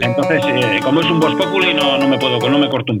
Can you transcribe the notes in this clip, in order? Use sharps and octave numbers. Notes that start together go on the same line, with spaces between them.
F#3
F#3
D4
D4
D4
A3
D4
D4
F#3
F#3
A4
A4
F#3